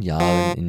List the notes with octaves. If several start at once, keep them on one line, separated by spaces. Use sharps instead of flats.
F3